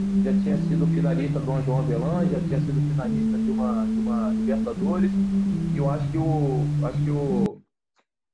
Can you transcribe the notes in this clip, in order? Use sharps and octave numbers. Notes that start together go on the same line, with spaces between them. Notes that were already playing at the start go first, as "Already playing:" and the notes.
Already playing: G3
E3
D3
D3
C#3
D3
E3
F#3
E3
D3
D3
A3
F#3
G3
E3
D3
C#3
C#3
D3
D3
G3